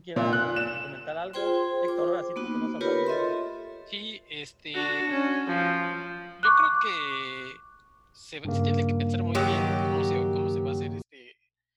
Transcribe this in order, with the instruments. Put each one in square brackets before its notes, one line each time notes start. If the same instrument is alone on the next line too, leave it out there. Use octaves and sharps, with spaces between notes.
[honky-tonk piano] A#2
F#6
E7
[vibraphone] F4 G#4 C5 G5 C6
C5 D6
A#3 B3 D#4 F#4
F4 G4 A#4 B4 C#5 B5
A4 D#5 E5 C6
[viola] D4 F#4
C#4
F3
[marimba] C#6 D6 F#6
[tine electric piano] G2 C#3 A#3
[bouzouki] D#3 F#3 G4